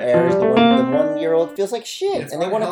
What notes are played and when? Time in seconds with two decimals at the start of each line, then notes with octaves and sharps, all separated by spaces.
0.14 F3
0.28 G3
0.42 A3
0.57 A#3
0.71 C4
0.92 D4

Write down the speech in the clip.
airs, the one the one year old feels like shit It's and they want to